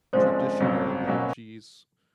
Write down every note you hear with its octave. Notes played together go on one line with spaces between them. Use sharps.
G#1 F#2 D3 F3 G#3 C5
G1 F2 C#3 F#3
B2 F#3 A#3 C#4 F#4